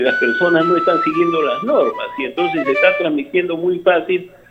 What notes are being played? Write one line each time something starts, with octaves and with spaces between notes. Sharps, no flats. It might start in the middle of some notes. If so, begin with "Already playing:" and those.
F#6
E6
D6
D6
E6
D6
B5
G5
E5
C#5
D5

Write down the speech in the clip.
las personas no están siguiendo las normas y entonces se está transmitiendo muy fácil